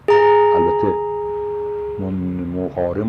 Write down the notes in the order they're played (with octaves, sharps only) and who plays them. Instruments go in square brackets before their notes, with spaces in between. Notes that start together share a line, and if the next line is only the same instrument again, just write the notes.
[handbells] G#4 A#5